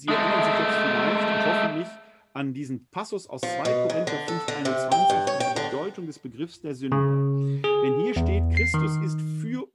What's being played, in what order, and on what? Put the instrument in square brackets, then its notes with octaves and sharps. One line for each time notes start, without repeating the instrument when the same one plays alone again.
[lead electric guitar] G#3 A3
[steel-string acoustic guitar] F3
B2
G#2
D3
A4
D3
C3
G5
G2
C#5
G5
D3
[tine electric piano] C#3
G#4
E2
C7
D#3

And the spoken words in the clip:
Sie erinnern sich jetzt vielleicht und hoffentlich an diesen Passus aus 2 Korinther 5,21, diese Bedeutung des Begriffs der Sünde. Wenn hier steht, Christus ist für